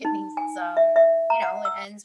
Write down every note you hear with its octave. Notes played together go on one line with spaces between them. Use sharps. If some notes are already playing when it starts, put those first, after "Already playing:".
D#4
G#5
E5
E5
A#5
F#5
E6